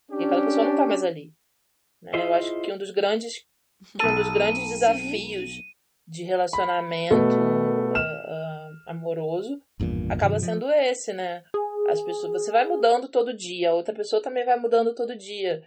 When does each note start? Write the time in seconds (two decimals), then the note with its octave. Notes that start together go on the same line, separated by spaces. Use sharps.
0.11 C#4 D4 G4
2.14 E4 F4 G#4 C5 D#5 E5
4.00 B1 A4 D#7
6.53 B5
7.11 B2 A3 B3
7.95 F6 E7
9.80 G#1 E2 G2 A#2
10.22 G2 C3 D#3 F#3
10.42 F3
11.54 G#4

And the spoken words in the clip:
e aquela pessoa não está mais ali. Né? Eu acho que um dos grandes, que um dos grandes desafios de relacionamento uh, uh, amoroso acaba sendo esse, né? As pessoas, você vai mudando todo dia, a outra pessoa também vai mudando todo dia.